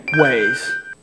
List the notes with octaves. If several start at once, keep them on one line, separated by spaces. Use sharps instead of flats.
D7
G6
F#6
G6